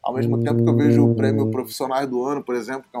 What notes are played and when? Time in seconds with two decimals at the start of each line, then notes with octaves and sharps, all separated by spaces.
0.16 A#2
0.50 A#2
0.83 A#2
1.16 A2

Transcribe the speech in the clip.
Ao mesmo tempo que eu vejo o prêmio Profissionais do Ano, por exemplo, que é